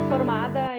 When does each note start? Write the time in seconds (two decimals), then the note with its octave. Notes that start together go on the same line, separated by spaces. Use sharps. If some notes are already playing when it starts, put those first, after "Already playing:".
Already playing: G2 D3 E4
0.10 D3
0.27 D3
0.44 D3